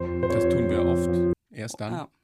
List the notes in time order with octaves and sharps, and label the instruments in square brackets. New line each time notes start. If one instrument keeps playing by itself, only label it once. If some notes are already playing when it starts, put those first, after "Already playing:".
Already playing: [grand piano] F2 C5
C5
F2 C#5
F2
F3